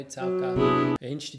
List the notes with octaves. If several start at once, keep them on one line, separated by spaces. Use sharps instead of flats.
F#3
C3 B3 D4 E4 G#4